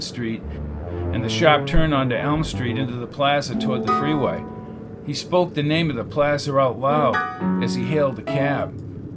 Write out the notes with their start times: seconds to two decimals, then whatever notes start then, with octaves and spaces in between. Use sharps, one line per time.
0.43 D2
0.56 D2
0.83 F2
1.16 A2
1.44 C#3
1.81 C#2
1.94 B2
2.19 D3
2.35 F#1
2.53 G2
2.68 A2
3.54 A3 C4 F#4
3.87 F#4 G4 B5 D#6
6.88 A#3 B3
7.13 F#5 D6 D#6 F#6 G#6 A#6
7.40 F#2 F#3
8.27 C#3 E5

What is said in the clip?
Street and the sharp turn onto Elm Street into the plaza toward the freeway. He spoke the name of the plaza out loud as he hailed a cab.